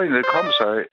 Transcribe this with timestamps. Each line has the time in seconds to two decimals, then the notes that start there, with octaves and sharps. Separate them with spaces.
0.23 C5
0.36 D#5
0.46 D5